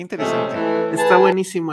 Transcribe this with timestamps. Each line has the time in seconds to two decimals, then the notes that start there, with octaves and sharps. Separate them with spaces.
0.19 C3 F3 G#3 A3 C#4
0.54 E3 A3
0.98 G#4 B4 A5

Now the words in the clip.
interesante. Está buenísimo